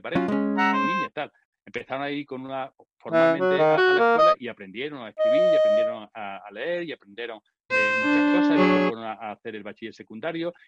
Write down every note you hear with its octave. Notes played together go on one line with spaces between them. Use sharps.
F#3 C#4 F4
G#3 C#4
E5 F#5 A#5
C5
E3
F#3
D#3
F#4
A#3
D#5
D#5
C5
D4
F#3 G#4 C#5